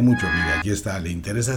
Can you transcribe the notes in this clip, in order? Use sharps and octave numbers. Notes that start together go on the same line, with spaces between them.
G#3 B3 D4 F4 G#5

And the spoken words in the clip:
mucho, mire, aquí está, ¿le interesa?